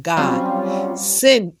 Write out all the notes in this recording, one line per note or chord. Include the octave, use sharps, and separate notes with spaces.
F#3 G3 C4 C#4 F4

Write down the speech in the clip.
God. Sin